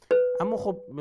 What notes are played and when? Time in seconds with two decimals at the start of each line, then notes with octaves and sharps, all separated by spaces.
0.11 B4